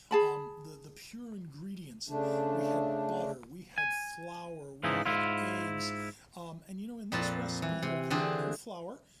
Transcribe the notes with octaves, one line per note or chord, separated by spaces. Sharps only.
G#4 A5 B5
C#3 A3 D4
G#5
G#2 C#3 E3 F3 D#4 E4
G#2 E4 F4
F2 A#2 F3 B4 A5
E3
C3
D3 E3 C4 D4 G4 G#4